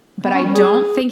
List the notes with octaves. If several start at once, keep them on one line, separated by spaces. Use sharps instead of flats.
B3
C#4
G3
G#4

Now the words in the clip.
but I don't think